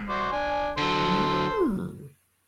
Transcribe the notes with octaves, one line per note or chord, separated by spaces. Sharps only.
F#4 C5 D5
D4 G#5
D3 F#3 A4 C5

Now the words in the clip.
Mm. Mm.